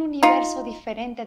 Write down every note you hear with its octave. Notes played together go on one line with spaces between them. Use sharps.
D#4 F4